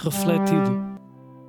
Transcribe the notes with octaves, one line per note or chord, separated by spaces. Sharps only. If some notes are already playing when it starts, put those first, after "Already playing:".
G3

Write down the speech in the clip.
refletido,